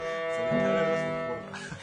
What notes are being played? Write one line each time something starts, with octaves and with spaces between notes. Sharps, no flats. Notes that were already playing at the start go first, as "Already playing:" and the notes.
Already playing: E3 G4
D#3 G3 B3 G4